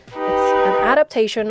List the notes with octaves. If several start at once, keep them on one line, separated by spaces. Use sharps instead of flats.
D#4 G4 B4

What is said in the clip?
It's an adaptation